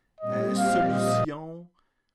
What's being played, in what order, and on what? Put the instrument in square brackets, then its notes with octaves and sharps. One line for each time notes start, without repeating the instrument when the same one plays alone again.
[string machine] A#2 G3 C4 G4 [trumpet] D#5
[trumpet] F5
[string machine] A#2 F3 A#3 [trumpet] D#5